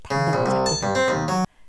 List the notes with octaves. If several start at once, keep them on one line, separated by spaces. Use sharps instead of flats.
C#3
A#1
C2
A5
G2
C4
D#2
F#3